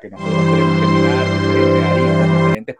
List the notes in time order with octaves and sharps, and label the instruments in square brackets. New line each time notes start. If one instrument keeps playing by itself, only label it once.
[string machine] G2 E3 G3 C5 C6